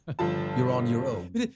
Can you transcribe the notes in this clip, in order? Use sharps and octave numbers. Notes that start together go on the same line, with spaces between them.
G1 F3 A5